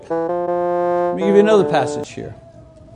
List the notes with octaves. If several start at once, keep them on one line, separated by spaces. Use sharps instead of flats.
E3
F3
F3
E3
E3
D3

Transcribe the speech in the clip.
Let me give you another passage here.